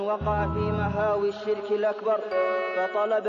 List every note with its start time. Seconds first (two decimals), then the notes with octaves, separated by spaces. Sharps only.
0.21 D#2
0.36 E4
0.54 F2 B2 D3
2.31 F#4 C#5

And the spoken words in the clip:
وقع في مهاوي الشرك الاكبر فطلب